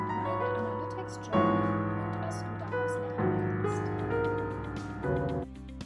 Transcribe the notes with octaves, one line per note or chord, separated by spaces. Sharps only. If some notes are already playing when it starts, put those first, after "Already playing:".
Already playing: A#1 G#2 F#3 B5
A#5
C#5
B4
A#1 G#2 E3 G#3 C#5
B4
A#1 G#2 D#3 F#3
G#4
A#4
E1 D#2 C#3 F#3 B4